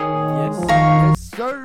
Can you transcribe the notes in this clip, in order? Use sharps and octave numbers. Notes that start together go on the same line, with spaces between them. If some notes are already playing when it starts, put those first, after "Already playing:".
Already playing: D#3 G#4 C#5 G#5 D#6
G#3
F3
D#3 A#4 F5 C#6